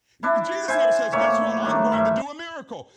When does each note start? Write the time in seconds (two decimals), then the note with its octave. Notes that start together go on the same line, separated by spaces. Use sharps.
0.23 D4 E4
0.68 C5 E5 G#5
1.12 A2 A#3 C#5 E5
1.62 A2 D#3 G3 D4
1.92 G2 E5